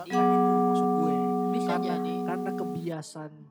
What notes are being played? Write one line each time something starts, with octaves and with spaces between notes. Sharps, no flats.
F#3 B3 G#4 F#5 D6